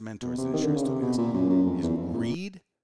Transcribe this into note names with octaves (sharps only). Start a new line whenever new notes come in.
B2
C3
D#3
D3
C#3
C3
B2
A#2
F#2
F#2
F2
E2
F2
A#2